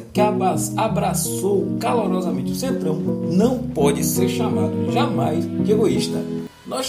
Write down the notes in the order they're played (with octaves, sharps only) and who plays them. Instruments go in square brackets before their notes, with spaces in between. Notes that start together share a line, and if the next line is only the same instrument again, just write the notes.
[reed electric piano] A#2 F#3 B3 F#4
B2 G#3 D#4
D#2 D#3 F#3
A#2 A#3 E4 A#4
A#2 F#3 A#3 D#4
F#3 A#3 C#4 E4 A#4
C#2 C#3 F#3 C#4
F#3 C#4 F#4
A#2 F#3 A#3 E4 B4
C#2 C#3 E3 B3
D#2 D#3 F#3 B3 D#4
G#2 E3 B3 F#4 A#4
G#2 F#3 A#3 D#4 A#4
B2 A#3 E4 B4
G#2 F#3 B3 E4
F#2 C#3 F#3 B3 D#4
E3 G#3 B3 E4 G#4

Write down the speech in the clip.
que abraçou calorosamente o Centrão não pode ser chamado jamais de egoísta. Nós